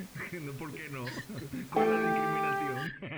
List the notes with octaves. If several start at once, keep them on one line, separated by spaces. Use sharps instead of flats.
A3 G4 G5